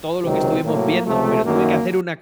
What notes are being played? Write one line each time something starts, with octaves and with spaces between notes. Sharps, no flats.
C#2 C3 D#3 F#3 C4
A2 F#3 A#3
C#2 C3 F3 A3
F#2 D#3 F#3 A#3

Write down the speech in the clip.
todo lo que estuvimos viendo, pero tuve que hacer una